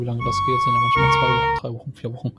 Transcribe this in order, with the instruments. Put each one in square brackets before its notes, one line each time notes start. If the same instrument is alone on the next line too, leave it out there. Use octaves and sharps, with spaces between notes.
[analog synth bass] G1 [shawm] C#6
[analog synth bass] C#2 [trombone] A#4